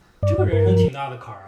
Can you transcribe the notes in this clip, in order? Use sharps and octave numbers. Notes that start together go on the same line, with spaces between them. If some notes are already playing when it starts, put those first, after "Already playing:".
G2 D5
G2
G2 A#4
F3